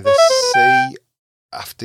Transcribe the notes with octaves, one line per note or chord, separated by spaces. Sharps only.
C#5
E5
C5
B4
G5